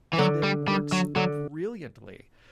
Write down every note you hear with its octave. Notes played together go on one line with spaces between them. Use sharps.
E3
D3 F#3
G3
G3
F#3
D3 F#3